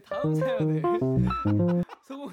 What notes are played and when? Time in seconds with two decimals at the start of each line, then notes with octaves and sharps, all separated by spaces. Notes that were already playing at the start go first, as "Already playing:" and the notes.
0.11 D5
0.24 D#3
0.41 C5
0.60 D#3
0.84 F4
1.01 C3
1.16 B1
1.30 E6
1.45 G#2
1.59 F3